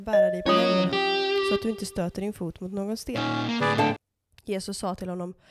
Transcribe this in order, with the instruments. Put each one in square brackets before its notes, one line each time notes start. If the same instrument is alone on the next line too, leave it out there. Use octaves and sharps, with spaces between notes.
[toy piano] D#5
[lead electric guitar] F#3 C#5 [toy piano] C#4 F4 D#6
[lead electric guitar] G4
[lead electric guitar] A#2 D#4 [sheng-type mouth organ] C#4
[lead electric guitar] A#3
[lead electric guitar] D2 A2 [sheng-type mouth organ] G#4 B4 D5
[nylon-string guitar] D3 F5 A5 [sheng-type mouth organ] G5